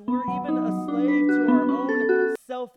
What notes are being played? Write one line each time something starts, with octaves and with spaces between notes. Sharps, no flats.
B3
F#3
D#4
F#3
D4
B4
F#4
B3
C#4
A4
F#4